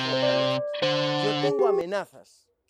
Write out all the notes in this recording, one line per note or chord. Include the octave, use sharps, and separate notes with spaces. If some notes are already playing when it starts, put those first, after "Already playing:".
Already playing: C3
C5
D5
D3 C5
G#4
G4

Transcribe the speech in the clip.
fortalezas. Yo tengo amenazas.